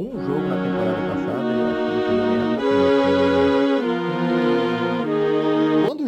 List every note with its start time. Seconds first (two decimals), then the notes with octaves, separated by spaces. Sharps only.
0.14 D#3 F#3 C#4
1.37 A#3 D#4 F#4
2.62 C#4 G#4 B4
3.85 F3 B3 F4 A#4
5.08 D#3 A#3 D#4 G#4